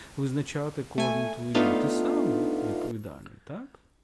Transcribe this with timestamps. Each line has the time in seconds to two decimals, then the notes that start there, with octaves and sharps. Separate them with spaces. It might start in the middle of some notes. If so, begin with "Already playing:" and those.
0.98 A3 G#5
1.54 A3 B3 D4 D#4 F4 F5